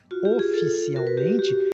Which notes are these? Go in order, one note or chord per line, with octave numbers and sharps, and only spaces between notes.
F4 F#4
G4
F4
G#4
F4 A4
F4
F#4 A#4
B4
F#4 G4
F#4 G4